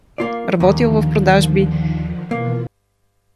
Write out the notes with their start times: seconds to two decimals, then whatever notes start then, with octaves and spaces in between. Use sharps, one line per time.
0.18 A#3 F4 D5
0.60 D#2 D3 D#3 F3
2.31 B2 E3 A#3 F4